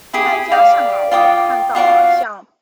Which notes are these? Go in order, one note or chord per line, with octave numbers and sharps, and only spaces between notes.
E4 G4 G#4
G4 D5 F5
F4 G5 D6 D#6
F4 F#4 D5 F5